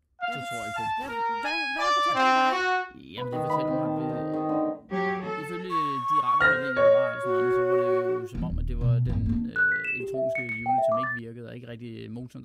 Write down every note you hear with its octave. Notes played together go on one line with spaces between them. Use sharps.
F5
A5
A#4
G#5
D5
C4
F#4
B4
D#3
B5
C4
A5
A#4
D#4
D#3
D3
F#3 G4 C#5
A4
C#6
C5 F6 A#6
C#5 D#5
F#4
E3 G3
D#1
B2
G#1 F2
A#3 D4
F#6
B6
E7
G4
E5
C#7
C#7
G5
E5
D6
A6